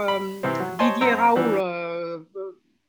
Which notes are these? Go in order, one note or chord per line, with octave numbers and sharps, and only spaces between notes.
B5
C3 E3 C4
F#3
C5 C#5 D#5 G#5 A5 C6
F#2 C4 A#5 E6
G2 E3 F3 G3